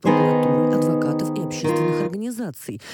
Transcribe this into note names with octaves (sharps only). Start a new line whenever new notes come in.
D#3 B3 D#4 G#4 C5
D#3 F4